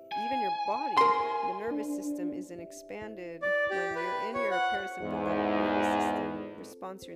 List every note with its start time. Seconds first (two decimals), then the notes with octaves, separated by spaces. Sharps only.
0.12 G#5
0.97 A#4 C6
1.71 D4
3.42 D5
3.71 G4
3.96 B4
4.34 C#5
4.51 F#5
5.01 E2 G#2